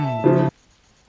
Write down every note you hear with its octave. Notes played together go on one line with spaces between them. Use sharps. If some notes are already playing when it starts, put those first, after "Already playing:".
Already playing: E5 A5
C#3 F3